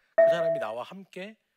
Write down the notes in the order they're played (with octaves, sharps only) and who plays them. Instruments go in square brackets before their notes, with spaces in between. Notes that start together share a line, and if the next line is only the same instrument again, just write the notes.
[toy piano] E5